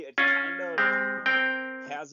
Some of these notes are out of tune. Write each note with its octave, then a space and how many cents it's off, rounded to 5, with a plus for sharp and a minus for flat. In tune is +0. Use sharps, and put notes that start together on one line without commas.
C#4 +0 F4 +10
G#3 -25 C4 +0 G4 +0
C4 +0 A#4 +0 G5 +0